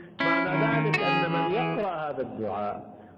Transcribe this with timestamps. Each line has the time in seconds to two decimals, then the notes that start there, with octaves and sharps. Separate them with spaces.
0.20 C#4 E4
0.46 D#3
0.72 D#3
0.94 F#4
0.98 C#4 G#4
1.25 E3
1.50 E3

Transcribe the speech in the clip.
معنى ذلك أن من يقرأ هذا الدعاء